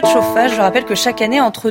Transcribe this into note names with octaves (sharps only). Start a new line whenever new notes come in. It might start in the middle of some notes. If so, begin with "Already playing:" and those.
A3 E4 A4